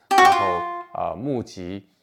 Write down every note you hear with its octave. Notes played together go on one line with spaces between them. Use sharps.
G4
F#4
G4
F4